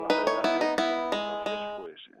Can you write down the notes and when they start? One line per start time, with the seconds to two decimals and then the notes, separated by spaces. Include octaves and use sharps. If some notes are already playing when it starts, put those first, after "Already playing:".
Already playing: E3
0.10 D#4 B4
0.27 C#5
0.44 B3 E4
0.61 D#4
0.78 B3 E4
1.12 G#3
1.46 G#3